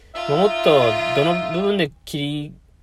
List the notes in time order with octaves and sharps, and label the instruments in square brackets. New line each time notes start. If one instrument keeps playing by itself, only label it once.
[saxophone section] D#4 E5 [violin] F4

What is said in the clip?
まあ、もっと、どの部分で切り、